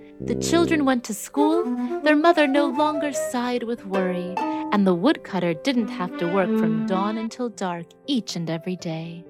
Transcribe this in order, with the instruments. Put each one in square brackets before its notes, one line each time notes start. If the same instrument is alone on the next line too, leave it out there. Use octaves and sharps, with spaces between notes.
[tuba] C2
[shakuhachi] G#4
A4
B3
B3
F4
D4
F4
F#5
E4
A5
E5
D#5
[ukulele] F#4 C5 D5
D#4 A#4 A5
[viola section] B3
D4
A3
E4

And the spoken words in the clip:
The children went to school, their mother no longer sighed with worry, and the woodcutter didn't have to work from dawn until dark each and every day.